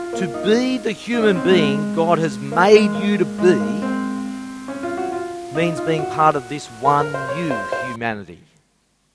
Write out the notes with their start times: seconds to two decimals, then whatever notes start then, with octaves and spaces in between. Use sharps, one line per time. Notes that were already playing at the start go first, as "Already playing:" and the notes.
Already playing: F4
0.13 A#3
0.34 D#4
1.14 D#4
1.21 C#4
1.36 C4
1.50 G#3
2.52 A#3
2.73 G#3
2.94 A#3
3.38 G#3
3.60 A#3
3.82 C4
4.68 C#4
4.83 F4
4.97 F#4
5.12 F4
5.55 D#4
5.77 F4
5.99 F#4
6.85 A#4
7.00 A#4
7.14 C5
7.29 C#5
7.51 C5
7.72 C5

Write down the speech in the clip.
to be the human being God has made you to be means being part of this one new humanity.